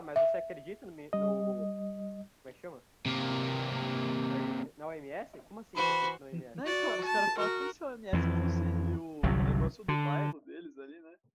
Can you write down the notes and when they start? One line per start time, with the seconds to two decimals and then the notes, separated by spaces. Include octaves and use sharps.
0.16 E5
1.13 G3 D#5
3.06 C3 A#3
5.76 E3 F#4 C5 B5
6.65 F#4 D5
7.05 A5
7.36 F#4 A#4
8.13 F2 E3
9.23 G1 C2 C3 F#3
9.88 D3